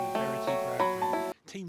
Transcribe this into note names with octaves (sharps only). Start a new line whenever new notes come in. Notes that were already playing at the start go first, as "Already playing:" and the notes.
Already playing: F#3 G5
A3
F#3
F#3 B5
A5
E4